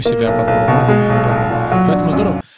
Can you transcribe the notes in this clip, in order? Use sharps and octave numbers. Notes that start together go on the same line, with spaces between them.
A#3
B1
B1
B2
G#3
B1
B1
A#2
F#3
D4
F#2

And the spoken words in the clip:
себя попробуем, может быть, мы попробуем. Поэтому здорово.